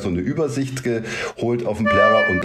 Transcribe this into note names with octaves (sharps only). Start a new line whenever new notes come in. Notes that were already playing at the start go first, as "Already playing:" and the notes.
D5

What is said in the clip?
so eine Übersicht geholt auf dem Plärrer und